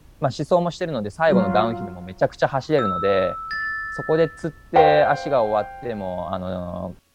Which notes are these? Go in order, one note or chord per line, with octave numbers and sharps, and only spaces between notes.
F#3 F4
E6
A6
C5 F5 G5